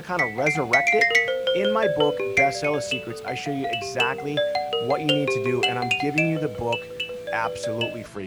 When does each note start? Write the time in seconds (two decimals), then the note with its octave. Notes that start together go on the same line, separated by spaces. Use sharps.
0.19 F#5 B6 C#7
0.38 F#5
0.46 C7 D7
0.55 F#5
0.73 F5 B6 C#7
0.87 C7 D7
0.93 F5
1.01 A#6 C7
1.11 A#4 B6 C#7
1.28 C5
1.47 C5
1.65 C5
1.83 D5
2.00 B4
2.20 G4
2.37 F5 C7 D7
2.55 D5
2.64 C#7 D#7
2.74 D5
2.91 A4 E7 F#7
3.10 A4
3.28 F#5
3.46 F5
3.64 F5
3.73 E7 F#7
3.82 G4
4.00 A#4 E7 F#7
4.18 F#5
4.37 D5
4.55 F#5
4.73 A#4
4.90 F#5
5.09 C5 F7 G7
5.28 G4
5.46 G4
5.63 F#5 E7 F#7
5.82 F#5
5.91 D#7 F7
6.00 F#5
6.18 D#5 D7 E7
6.36 B4
6.55 B4
6.72 B4 E7 F#7
6.91 B4
7.00 E7 F#7
7.09 B4
7.27 D5
7.45 B4
7.64 D5
7.81 D#5 E7 F#7